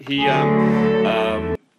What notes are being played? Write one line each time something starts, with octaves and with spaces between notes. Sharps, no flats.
D2 D3 F#3 A3 G#4
A4
E2 D3 A3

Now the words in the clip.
He, um, um,